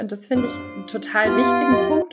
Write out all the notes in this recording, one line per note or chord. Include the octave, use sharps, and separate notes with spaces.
D4 F4 C5
B3 E4 F4 G4
G4 D#5